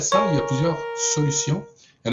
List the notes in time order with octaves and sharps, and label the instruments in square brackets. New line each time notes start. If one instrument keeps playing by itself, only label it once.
[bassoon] A#4 [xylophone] C#5 [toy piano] G#5 C#6